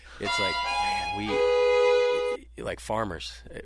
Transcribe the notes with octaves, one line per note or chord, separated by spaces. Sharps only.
F5 B5
G#5
G#4 B4